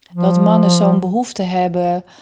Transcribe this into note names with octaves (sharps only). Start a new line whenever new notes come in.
F3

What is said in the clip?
Dat mannen zo'n behoefte hebben